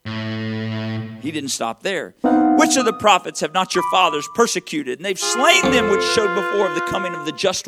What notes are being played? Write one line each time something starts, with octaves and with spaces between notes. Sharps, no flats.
A2
B3 C4 D#4 B4 F5 F#5
D#6
B5 D6
F4 G#4
F2 F3 A4
B4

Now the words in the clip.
He didn't stop there. Which of the prophets have not your fathers persecuted? And they've slain them which showed before of the coming of the just